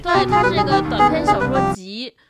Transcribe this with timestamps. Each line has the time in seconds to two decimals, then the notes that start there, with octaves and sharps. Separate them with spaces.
0.08 F4
0.14 B2 G4
0.29 B1 G#4
0.42 G3 B4
0.56 B1 G#4
0.70 D#3 G4
0.85 D#2
0.99 B3 G#4
1.12 D4
1.26 C3 G#4
1.40 C2 B4
1.54 F3 G4